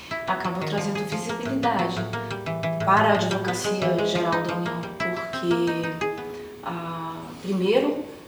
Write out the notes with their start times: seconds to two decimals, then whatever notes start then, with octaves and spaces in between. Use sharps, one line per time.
0.11 E4
0.27 B3
0.44 F#3
0.62 D#3
0.78 F3
0.95 G#4
1.12 F3
1.29 A#3
1.45 A2
1.63 B3
1.79 F#3
1.96 A2
2.13 A#3
2.31 G3
2.46 E3
2.63 E3
2.80 A2
2.97 A2
3.15 A2
3.31 G3
3.48 B3
3.64 G#3
3.82 E3
3.98 G#3
4.15 F3
4.32 D#4
4.49 F3
4.66 A#3
4.83 G3
5.00 E4
5.16 E4
5.33 C4
5.51 A#3
5.67 D#4
5.83 D#4
6.01 G#4
6.18 B3